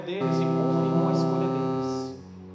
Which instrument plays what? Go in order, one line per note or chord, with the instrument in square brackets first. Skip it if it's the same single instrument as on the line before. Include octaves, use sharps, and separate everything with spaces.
[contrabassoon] C3 [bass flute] E3